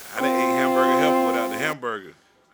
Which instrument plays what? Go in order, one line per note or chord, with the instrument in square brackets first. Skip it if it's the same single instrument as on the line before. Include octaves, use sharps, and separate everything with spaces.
[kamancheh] C4 F4